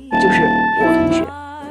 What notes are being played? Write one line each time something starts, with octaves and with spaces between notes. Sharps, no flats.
D#1 A5
B1 E4